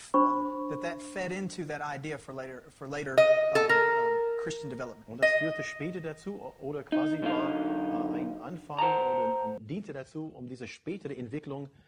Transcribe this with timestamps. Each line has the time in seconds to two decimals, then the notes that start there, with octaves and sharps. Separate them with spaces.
0.14 D4 C5 B5 C#6
3.18 D#5
3.55 A4
3.69 A#4
5.22 D#5
6.92 D#4
7.22 F#2 D3 D#4 F5
8.79 C5 F#5 A5 A#5